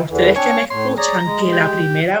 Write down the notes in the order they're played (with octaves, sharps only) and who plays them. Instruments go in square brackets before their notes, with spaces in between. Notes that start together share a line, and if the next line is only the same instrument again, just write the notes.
[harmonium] E2 D3 E3
[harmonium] C4 D4 [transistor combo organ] C#5 G#5
[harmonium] A2 C#5 [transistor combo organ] C6
[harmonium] G#4 C#5 D5 [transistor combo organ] A#5
[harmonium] G#3
[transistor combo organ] G4